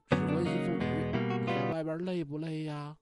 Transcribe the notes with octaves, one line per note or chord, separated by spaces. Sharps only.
F#2 D3 F#3 B3 C#4
D4
C#3 F#3 A#3 D#4
E2 B2 G#3 B3
B2 G3 A#3 E4
F#4
B2 G3 B3 F4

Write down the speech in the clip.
只关心宋景玉，你在外边累不累呀？